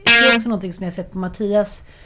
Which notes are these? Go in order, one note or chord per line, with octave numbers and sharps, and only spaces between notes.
A#3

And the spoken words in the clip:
det är också någonting som jag har sett på Mattias,